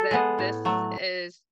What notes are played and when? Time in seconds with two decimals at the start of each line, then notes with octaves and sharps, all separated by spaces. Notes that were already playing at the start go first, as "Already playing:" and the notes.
Already playing: A4
0.11 G#3 B3
0.39 A2
0.65 F#3 A3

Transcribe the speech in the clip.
that this is